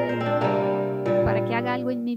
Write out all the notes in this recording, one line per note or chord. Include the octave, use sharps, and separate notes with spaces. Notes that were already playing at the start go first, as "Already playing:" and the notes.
Already playing: A#2 G#3 A#4 D5
C5
C4
D4
C3 G3 A#3
A#2 G3